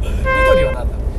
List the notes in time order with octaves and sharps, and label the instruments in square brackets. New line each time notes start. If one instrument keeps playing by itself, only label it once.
[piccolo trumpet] C5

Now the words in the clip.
緑は何だ